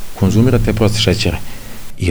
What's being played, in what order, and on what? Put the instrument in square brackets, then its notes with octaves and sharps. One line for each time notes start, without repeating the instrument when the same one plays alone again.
[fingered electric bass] F2 A2 F3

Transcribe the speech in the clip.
konzumira te proste šećere i